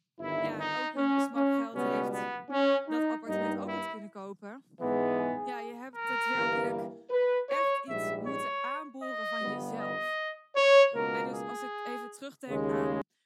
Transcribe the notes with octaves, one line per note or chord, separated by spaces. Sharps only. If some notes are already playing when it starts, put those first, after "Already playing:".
G1 G2 D#3 E4
D#4
C#4
C#4
C#2 B2 G3 B3 C#4
B3
C#4
D#4
G2 G3 A#3 D#4
E4
G#2 E3 G#3 B3
G#4
A#4
G1 G2 E3 G3 A#3
B4
C#5
A#1 G#2 G3 E5
C#5
D#5
G1 G2 G3 B3
D#5
C#5
C#2 B2 A#3 A#4
G#4
D#2 C#3 G#3